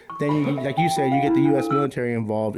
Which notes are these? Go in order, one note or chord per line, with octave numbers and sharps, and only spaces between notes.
C#6
B5
A4
E5
G5
F4
F5
E4
D4
A4
E6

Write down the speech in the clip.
then you, like you said, you get the U.S. military involved.